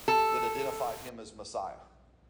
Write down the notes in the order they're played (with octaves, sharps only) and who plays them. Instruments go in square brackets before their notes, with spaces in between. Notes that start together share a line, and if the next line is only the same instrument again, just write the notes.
[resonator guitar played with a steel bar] A4